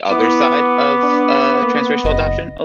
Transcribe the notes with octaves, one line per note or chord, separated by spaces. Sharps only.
B3 E4 D6
D4
A#3
F#1 D#5